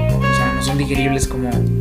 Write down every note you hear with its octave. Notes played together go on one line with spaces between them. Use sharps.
C#5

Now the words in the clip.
O sea, no son digeribles como,